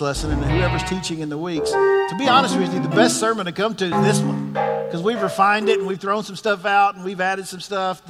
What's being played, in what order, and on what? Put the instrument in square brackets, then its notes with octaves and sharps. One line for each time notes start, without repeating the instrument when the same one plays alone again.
[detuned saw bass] F#1
B1
[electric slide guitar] F#3 F#5 A#5
[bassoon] D2
[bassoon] G4 [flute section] A#5
[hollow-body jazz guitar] B1 A2 D#5 B5
F#3
C4 C#4
D3 C4
C#2 B3 E4 C#5 E5
[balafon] D3 G#3 G4 G#5
C#4
A#4 C5 C#5 D#5 G5 G#5
D5 E5
G4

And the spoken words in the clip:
lesson, and whoever's teaching in the weeks, to be honest with you, the best sermon to come to is this one. Because we've refined it and we've thrown some stuff out and we've added some stuff,